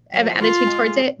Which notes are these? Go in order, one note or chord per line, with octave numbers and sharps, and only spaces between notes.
F#3
F3
E3 F4
G#3